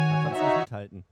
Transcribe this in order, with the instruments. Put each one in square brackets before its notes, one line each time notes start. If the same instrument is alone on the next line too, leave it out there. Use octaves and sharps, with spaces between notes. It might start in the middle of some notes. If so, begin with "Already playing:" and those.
Already playing: [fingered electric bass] D#3 [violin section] F#4 C#5 G#5
[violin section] D#4 F#4 C#5 E5